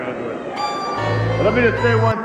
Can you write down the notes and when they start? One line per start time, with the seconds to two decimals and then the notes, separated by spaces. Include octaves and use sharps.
0.56 D6
0.96 A1 E3 F#4 D5
1.28 C5
1.76 A2 B5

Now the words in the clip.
on to it? Let me just say one